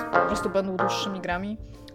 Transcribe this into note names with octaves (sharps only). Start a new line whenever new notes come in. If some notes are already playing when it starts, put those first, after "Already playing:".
Already playing: A#3 D#4
F2 C#3 F3
A#2 F3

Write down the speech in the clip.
po prostu będą dłuższymi grami,